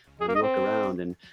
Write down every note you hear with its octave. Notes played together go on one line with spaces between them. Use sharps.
G#4
A#3
D#5
C4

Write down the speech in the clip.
uh, you look around and